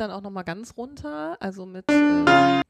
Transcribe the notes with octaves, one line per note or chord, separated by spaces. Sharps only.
D4
C#3 F4 F6